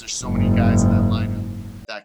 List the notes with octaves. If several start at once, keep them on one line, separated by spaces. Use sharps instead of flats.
F#1 G#2